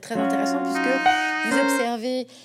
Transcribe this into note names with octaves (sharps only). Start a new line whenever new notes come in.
F#3 C#4 F4 F#4
D#4
F#5
C#4 A#4 C5